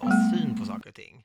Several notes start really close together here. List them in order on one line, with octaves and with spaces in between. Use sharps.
B3 G3 A3